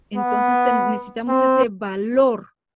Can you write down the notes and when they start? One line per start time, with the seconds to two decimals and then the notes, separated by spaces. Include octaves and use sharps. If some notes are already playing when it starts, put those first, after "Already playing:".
0.16 B3
1.28 C4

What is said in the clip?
Entonces necesitamos ese valor